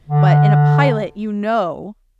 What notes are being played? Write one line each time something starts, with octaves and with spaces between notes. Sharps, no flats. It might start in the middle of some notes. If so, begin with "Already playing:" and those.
D3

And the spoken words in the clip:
But in a pilot, you know